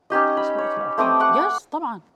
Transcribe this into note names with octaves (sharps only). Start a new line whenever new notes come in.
C#4 D#4 G4 D#5
B5
C#5
A3 C4 D6 D#6
F#5 C#6 D6